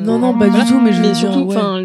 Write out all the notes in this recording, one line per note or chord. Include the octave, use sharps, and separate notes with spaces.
B2
F#3
A#3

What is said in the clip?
Non, non, pas voilà. du tout, mais je veux mais dire, surtout, ouais.